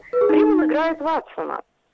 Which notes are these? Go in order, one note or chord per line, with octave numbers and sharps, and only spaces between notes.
B4
G#4
D#4